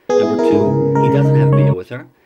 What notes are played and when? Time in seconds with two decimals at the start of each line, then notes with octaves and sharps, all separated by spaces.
0.09 B3 G#4
0.23 E4
0.39 E4 A#4
0.53 G#2
0.66 C#3
0.81 C#3
0.95 G#3 A#4
1.09 C#3
1.25 D#4
1.39 C#3
1.52 G#3 C#5